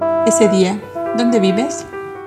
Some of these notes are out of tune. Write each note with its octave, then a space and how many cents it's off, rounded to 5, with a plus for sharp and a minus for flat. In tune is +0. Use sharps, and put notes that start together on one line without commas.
E4 +0
E4 +35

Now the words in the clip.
ese día. ¿Dónde vives?